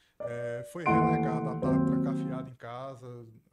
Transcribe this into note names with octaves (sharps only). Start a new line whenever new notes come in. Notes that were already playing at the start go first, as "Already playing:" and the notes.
D5
D#2 E3 A3 F#5 C6 D7
D#2 F#3 C4